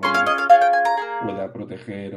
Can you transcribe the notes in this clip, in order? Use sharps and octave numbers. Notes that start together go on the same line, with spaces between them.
C#4 F4 G#4 C6
F5
D#5
F5
C#4 F4 G#4 F5
G5
G#5
A#5
A#3 D#4 G#4